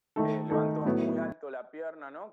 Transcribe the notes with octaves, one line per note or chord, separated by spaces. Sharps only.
D#3 A3 D#4 A4
D#3 A3 D#4 A4
A2 F#3 B3 E4